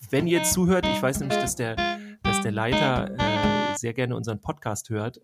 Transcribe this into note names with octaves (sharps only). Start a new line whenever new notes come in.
F3
D#4
F3
G3 D#4
G#3
G3
G#3 F4
F3
G#3 F4
G3 G4
G#3 D#4
G3
G3 D4
D#4
D4
G#3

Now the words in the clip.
wenn ihr zuhört, ich weiß nämlich, dass der, dass der Leiter äh, sehr gerne unseren Podcast hört.